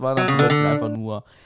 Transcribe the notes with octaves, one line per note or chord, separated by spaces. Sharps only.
F#3
C#3
D3
D3